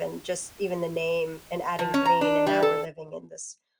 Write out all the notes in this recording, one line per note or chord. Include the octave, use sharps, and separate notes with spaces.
F3
C#4
A#5
D4
G3
A4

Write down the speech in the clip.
And just even the name and adding green. And now we're living in this